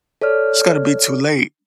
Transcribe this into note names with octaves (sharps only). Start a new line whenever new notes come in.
A4 C#5 D5 F6